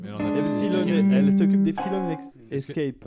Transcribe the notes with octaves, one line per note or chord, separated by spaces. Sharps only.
G#3 D4
G3
C#4 C5 F#5 G#5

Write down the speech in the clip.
Mais elle en a fait des Epsilon. escape escape Elle s'occupe d'Epsilon Escape.